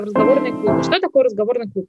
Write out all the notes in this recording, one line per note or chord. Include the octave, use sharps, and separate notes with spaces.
G#2 F3 A3 C4 D4 C5
F2 C3 E3 A3 C4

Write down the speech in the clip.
в разговорные клубы. Что такое разговорный клуб?